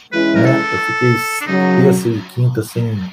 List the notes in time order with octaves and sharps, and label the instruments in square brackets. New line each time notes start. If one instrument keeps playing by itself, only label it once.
[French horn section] E3 G#3 C#4 E4 [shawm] B4
[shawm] A#4
A4
D4
[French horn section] F#2 C#3 F#3 [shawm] D#4